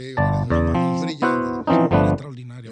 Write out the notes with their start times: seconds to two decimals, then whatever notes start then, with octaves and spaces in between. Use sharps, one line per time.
0.17 G1 D5 A5
0.50 E2 D5
0.75 F3 C4
1.22 B3 E4 F#4 C5 E5 F#5
1.67 E3 F3 C4 C#4 D#4
1.91 G1 F3 A3 B3 D4 B4